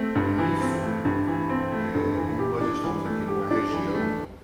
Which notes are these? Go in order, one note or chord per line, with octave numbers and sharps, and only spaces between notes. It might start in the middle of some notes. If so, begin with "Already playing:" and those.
Already playing: A3 C4
G2
E3
C4
A3
G2
E3
C4
A3
G2
E3
G4
D4
E3
A3
G4
D4
E3
A3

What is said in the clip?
e isso, é, como nós estamos aqui numa região